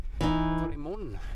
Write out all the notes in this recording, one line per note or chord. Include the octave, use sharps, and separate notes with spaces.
E3 D#4